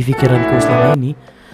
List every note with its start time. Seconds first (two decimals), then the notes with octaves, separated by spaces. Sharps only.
0.12 A4
0.18 E3 F#4
0.35 A2 E4
0.52 A2 D4
0.69 E3 B3
0.77 D4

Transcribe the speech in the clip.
pikiranku selama ini